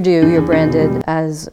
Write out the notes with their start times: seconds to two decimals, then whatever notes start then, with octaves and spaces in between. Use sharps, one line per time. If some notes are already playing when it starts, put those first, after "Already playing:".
0.22 E2 D4
0.37 E2
0.52 B2 D4
0.66 B2
0.80 G3